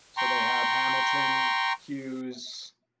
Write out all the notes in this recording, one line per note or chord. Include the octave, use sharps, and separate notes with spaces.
G5 A#5 C6 C#6